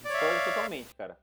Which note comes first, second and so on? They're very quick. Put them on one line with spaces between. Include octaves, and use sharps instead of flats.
D5 C#5 E5 F5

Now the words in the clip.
Discordo totalmente, cara.